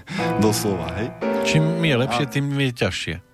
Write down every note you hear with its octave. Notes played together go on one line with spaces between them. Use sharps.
A#1 E3 B4 F#5
A3 B3 C#4 G4 A#4